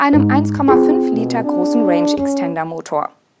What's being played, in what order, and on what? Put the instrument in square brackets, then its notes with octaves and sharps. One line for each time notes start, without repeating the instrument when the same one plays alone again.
[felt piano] G#2
C4 F4 G#4
[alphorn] B2
D4
C#4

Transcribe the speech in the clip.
einem 1,5 Liter großen Range Extender Motor.